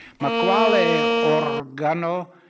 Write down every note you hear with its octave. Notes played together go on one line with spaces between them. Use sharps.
A#3